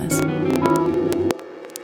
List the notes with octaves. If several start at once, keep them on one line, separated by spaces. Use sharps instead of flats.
D#3 C#4
F#3 B3
D#3 C4
C#4 E4